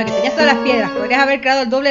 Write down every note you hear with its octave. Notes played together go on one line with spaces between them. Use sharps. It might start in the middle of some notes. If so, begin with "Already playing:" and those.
Already playing: A3
D5
A#3 C#5
C#4
B3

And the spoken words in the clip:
de que tenías todas las piedras, podrías haber creado el doble